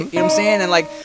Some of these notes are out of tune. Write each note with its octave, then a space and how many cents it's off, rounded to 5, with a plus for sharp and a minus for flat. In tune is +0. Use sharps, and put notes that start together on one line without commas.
D#4 +0 D5 +0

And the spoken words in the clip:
Mm-hmm. You know what I'm saying? And like,